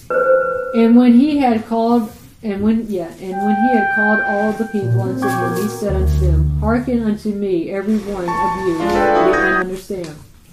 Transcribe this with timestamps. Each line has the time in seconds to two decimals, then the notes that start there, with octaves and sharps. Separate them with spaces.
0.10 B4 C5
3.33 G5
4.82 A#2
5.05 C4
5.22 G5 C#6 D6 G6 G#6
5.41 B3 F#4 A#4
5.89 D2
8.28 A5 C#6
8.80 G#3 D4 F4
8.95 A4 B4 D5 G5
9.15 E4 F#4 D#6
9.33 D#6 G6 G#6 A#6